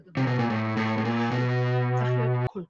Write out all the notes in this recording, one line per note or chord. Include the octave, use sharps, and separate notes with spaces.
C3
B2
A#2
A2
A2
A2
A#2
B2